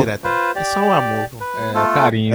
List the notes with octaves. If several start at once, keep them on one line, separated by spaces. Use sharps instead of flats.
F4 B4 C5
G4 D5
B4
A3 F4 A4